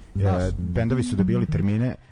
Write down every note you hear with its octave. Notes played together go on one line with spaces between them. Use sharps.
G2
F#1
F2
B3
F#3
D#3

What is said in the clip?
E, bendovi su dobili termine